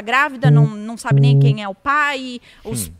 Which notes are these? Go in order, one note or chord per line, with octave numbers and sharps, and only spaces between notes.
D3
C#3